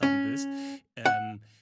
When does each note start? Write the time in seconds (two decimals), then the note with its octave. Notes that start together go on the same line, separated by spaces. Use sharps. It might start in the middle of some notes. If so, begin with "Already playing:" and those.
0.03 C#4
1.06 F#5